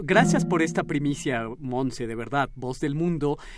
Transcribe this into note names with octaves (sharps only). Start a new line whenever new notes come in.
E3 F3 G#3 A#3 F4